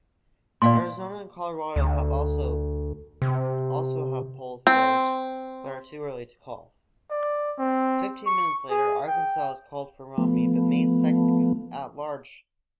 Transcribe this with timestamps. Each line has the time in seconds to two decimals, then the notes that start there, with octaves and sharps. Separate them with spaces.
0.62 A#2 D5 F5 C6
1.76 D2
3.22 C3
4.67 C4
7.10 D5
7.58 C4
8.26 C#6
8.70 G#4
9.07 G5
10.18 F3 A3 B3